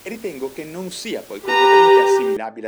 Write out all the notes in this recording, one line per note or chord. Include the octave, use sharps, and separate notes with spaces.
G4 B4 A#5